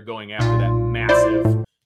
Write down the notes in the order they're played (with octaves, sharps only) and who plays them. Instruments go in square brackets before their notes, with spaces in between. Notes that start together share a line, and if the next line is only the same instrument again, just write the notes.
[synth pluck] B1 A#2 F4
[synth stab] E4 C5 D5
A2